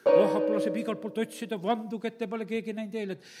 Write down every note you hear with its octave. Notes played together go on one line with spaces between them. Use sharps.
D#4 B4 C#5 D5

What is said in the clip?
ahap laseb igalt poolt otsida, vandub, ette pole keegi näinud eel, et